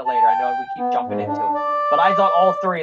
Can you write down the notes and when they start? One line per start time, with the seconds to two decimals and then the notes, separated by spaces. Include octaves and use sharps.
0.06 A5
0.28 G5
0.78 B3
1.07 G#2
1.28 D4
1.54 D5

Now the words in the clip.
it later. I know we keep jumping into it, but I thought all three